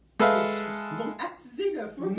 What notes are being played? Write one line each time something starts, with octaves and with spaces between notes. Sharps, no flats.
G#3 A4 B4 E5 F5